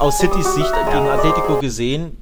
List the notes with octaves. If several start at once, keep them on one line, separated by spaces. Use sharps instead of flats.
G#5
G3
D#6
F#4
E5
A#5
G#3
D#5
D5
C5
G#4